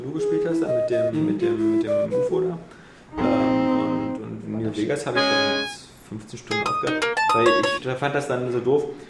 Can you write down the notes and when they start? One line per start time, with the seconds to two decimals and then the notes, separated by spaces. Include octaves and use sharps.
0.18 G#4
0.49 E4
0.67 D#5
0.92 D#5
1.13 D#4
1.40 F4
1.58 E4
1.87 D5
2.11 B4
2.30 F#4
3.14 C4 D#4
5.15 G#3 C#4 G#5
6.51 G#4
6.66 D#6
6.87 D#4
7.02 A#3
7.17 A5
7.29 D#6
7.46 C#5
7.63 C#5